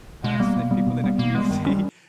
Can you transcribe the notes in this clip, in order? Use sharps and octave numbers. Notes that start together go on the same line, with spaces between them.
B2 G#3
G3 A#3 B3
B2
G3 B3
B2
G3 B3
B2 A#3
G3 G#3 B3
G2 D#3
G3 A#3 C#4